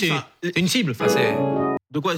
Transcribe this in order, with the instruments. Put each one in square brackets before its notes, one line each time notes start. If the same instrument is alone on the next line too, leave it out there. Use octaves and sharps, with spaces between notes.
[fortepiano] E3 B3 G#4 [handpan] G3 A3
[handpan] C#3 C#4
E4 F#4 D#5